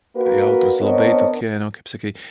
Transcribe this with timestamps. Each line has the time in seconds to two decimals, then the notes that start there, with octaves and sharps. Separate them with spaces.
0.16 A#3 D4 F#4 A#4 B4
0.81 B3 C4 D4 A#4 C#5 D#5